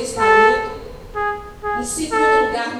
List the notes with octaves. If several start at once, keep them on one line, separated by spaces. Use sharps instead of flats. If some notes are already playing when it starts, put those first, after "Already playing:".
A4
G#4
G#4
A4